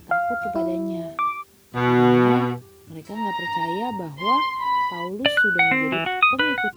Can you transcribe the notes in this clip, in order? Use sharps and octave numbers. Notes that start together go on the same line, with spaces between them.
F5
E4
D6
B2
A#5
C6
B5
D5
F#6
F#5
C4
E3
F#4
D#6
B4
F#5